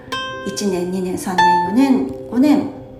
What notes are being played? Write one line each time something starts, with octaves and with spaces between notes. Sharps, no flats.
C5
A5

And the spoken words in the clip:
1年2年3年4年5年